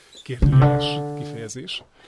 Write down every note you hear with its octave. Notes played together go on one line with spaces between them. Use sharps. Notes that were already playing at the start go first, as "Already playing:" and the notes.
D3
C3
D3